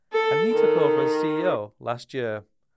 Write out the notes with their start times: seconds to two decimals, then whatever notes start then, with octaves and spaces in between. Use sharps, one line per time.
0.13 A4
0.53 D#3